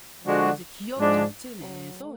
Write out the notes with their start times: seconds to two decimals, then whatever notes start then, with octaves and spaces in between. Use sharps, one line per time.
0.24 D3 F3 G#3 D4 F#4
0.98 G#2 F3 G#3 D4